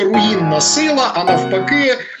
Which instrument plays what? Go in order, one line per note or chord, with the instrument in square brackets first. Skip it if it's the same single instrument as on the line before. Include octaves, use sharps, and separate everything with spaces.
[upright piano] A#1 G#2 F3 G#3 G#5
C3 F#3 A#3 F#5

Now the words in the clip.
руїнна сила, а навпаки.